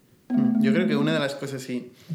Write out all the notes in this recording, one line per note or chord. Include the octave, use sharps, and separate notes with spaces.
B3
A3
B3
A3
G#3
A3
B3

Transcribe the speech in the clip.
Mm, yo creo que una de las cosas, si,